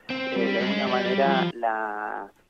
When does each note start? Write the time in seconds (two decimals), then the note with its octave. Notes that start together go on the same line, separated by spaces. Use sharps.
0.10 C4
0.36 G3
0.60 G#3
0.87 G3
1.06 G3
1.25 F3